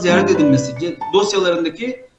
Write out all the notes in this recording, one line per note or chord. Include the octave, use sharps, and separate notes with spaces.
G2 F#3 G#3 F4
B4 D5
C#7
A5